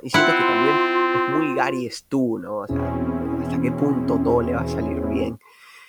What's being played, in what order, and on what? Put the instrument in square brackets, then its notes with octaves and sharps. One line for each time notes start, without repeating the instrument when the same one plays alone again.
[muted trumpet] C4 [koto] E4 F#5 [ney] F4
[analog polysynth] E2 B2 C4 C#4 E4 G#4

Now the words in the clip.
Y siento que también es muy Gary Stu, ¿no? O sea, hasta qué punto todo le va a salir bien.